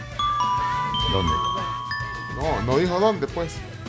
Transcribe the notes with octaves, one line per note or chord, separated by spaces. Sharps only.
D6
B5
G7
C#6
C#6
A6